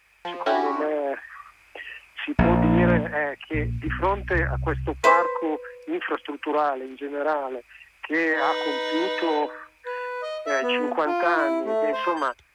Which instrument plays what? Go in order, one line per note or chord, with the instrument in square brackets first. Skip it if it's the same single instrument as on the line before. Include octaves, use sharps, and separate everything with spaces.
[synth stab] F3
C#4 E4 F#4 G4
[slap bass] A#1
[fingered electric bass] A#1
B1
C2
[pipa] B4 C5
[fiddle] D#4 B4
[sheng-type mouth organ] B4
D#5
E5
B3
F4
E4
A3
C5
G6